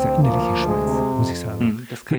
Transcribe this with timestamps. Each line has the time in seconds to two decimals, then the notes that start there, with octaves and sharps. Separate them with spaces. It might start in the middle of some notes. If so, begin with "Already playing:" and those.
Already playing: D2 C4
0.23 F3 A#3
0.52 D2
0.66 G#3
0.81 C3
1.10 F2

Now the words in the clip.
der innerliche Schmerz, muss ich sagen. Hm, das kann